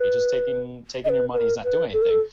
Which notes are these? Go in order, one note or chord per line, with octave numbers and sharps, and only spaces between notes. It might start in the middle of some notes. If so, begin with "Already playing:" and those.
Already playing: B4
D#5
B4
B4
A#4
B4
A4
A#4
A4